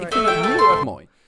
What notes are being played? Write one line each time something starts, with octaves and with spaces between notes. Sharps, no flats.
A3 E5
G5
A3 A5
C6